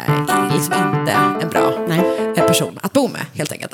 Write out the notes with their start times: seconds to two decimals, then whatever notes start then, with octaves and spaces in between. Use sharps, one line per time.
0.08 D3
0.28 G3 D4 F#4
0.50 D3
0.71 G3 D4 F#4
0.93 D3
1.14 G3 D4 F#4
1.35 A3
1.55 C4 E4 A4 E5
1.76 A3
1.97 C4 E4 A4 E5
2.18 A3
2.40 C4 E4 A4 E5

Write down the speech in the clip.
eh, liksom inte en bra eh, person att bo med helt enkelt.